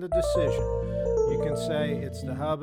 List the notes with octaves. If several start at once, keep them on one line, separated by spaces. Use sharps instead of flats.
A#1 E5
D5
A2 F3 C5
A#4
A#1 A#4
A2 F3
A#1 A#4
A4
A#2 F3 A#3 A#4
D5
A#1 E5
A#2 F3 A#3
F2
D3 A3 C4